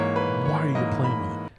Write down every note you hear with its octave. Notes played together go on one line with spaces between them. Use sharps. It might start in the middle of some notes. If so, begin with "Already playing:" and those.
Already playing: G#2 E3 A#3 C#5
B4
C#5
G#2 E3 A#3 D#5
B5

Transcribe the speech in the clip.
Why are you playing with it?